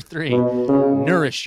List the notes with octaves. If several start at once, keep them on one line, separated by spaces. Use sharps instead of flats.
B2
C#3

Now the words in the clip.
three, nourish